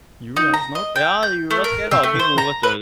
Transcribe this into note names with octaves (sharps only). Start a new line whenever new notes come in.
D#4
A#5
D#5
G5
G6
A3
A#4
C4
A3
C5
A#5
B4